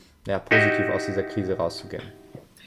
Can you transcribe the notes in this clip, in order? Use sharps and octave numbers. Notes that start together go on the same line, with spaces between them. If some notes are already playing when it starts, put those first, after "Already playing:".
D#4 E4 F#4 G4 D#5 E5